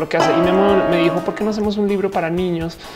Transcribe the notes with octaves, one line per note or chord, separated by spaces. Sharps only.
C#4 D#4 E4 G5 A5 B5